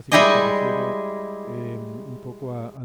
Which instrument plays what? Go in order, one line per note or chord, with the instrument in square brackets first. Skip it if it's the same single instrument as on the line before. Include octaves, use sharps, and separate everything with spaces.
[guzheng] G3 G#3 E4 G4 G#4 D#5